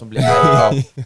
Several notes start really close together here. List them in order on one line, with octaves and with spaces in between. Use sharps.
E5 F#5 G#4 B4